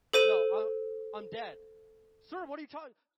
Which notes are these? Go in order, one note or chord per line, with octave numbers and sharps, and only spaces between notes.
A4 C5 D#7